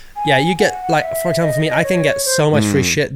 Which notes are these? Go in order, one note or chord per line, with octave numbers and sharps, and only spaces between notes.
G#5
F#5
E5
D#5
C#5
C5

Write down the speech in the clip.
yeah, you get like for example for me, I can get so much free shit